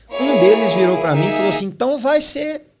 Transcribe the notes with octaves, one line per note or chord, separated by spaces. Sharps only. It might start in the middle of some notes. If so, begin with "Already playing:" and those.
A#3 E4 G#4 C#5
A#3 D#4 G#4 E5